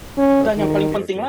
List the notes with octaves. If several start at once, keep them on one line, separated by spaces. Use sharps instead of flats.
C#4
D#3